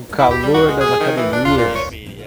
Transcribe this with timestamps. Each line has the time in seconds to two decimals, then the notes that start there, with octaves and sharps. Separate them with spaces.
0.19 E4
0.31 G4
0.43 G3
0.54 F#4
0.68 G#3
0.81 G#4
1.00 D#3
1.17 E3
1.33 D4
1.45 F4
1.58 A#2
1.75 C#5